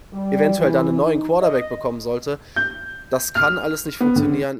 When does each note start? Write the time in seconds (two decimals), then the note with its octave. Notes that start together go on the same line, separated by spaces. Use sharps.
0.13 G3
0.58 E3
1.01 D#4
1.41 D#5
2.56 G6
3.35 F6
4.00 B3
4.16 D3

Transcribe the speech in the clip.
eventuell dann einen neuen Quarterback bekommen sollte das kann alles nicht funktionieren.